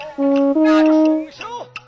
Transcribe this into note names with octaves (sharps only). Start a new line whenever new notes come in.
C#4
D#4